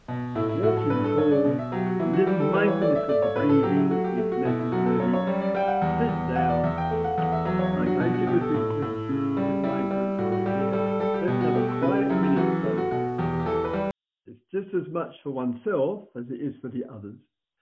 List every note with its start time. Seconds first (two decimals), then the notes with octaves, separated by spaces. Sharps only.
0.08 B2
0.35 A2 E4
0.49 E4
0.63 A2 F#4
0.77 A4
0.90 G2 B4
1.04 A4
1.17 G2 C#5
1.31 D5
1.45 B2
1.59 E5
1.72 F#3 G4
1.86 F#4
1.99 E3 E4
2.13 F#4
2.26 G3 G4
2.40 A4
2.54 E3 B4
2.68 C#5
2.82 A3 D5
2.95 E5
3.09 A3 D5
3.22 C#5
3.36 A2 B4
3.49 A4
3.63 F#3 G4
3.77 E4
3.90 A3 F#4
4.04 G4
4.18 A3
4.32 F#4
4.45 B2 E4
4.59 E4
4.72 F#2 F#4
4.86 A4
5.00 F#2 C#5
5.14 C#5
5.27 G3
5.41 D5
5.55 G3 G5
5.68 F#5
5.82 E2
6.09 E2
6.36 E2 F#5
6.49 D5
6.64 E2 E5
6.78 G5
6.91 A3
7.04 F#5
7.18 E2 F#5
7.32 E5
7.45 F#3 E5
7.59 C#5
7.73 G2
7.86 F#4
8.00 B2 F#4
8.14 F#4
8.27 B2 G4
8.41 A4
8.54 A2
8.82 A2
9.09 C#3
9.37 G3
9.63 G3 E4
9.91 G3
10.18 A2 F#4
10.32 F#4
10.46 G3 G4
10.59 A4
10.72 G3 A4
10.86 A4
11.00 G3 A4
11.14 G4
11.28 B2
11.41 F#4
11.55 A3 G4
11.68 A4
11.82 C#3 B4
11.96 G4
12.09 F#2 E4
12.23 G4
12.36 E3 F#4
12.64 A3
12.78 F#4
12.91 B2 F#4
13.18 E2 G4
13.40 G4
13.46 E3 A4
13.64 B4
13.73 G3